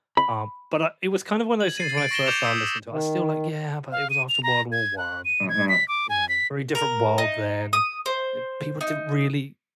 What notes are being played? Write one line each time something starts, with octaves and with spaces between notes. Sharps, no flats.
B5
G#6 F#7
A6 C7 D#7
A6 D7
C#6 A#6 D7 E7 G7
D6 G6 A#6 C#7 E7 F7
D#6 E6 G6 B6 D7
D#3
F5
D#7
F7
A#5
G#6
F#6
D#7
G#6
B6
D6
G#5
B6
A#4
D#4
D#6
C5
D#4